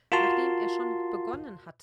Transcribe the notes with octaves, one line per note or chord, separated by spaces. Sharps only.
F4 F#4 A#4 A5 C6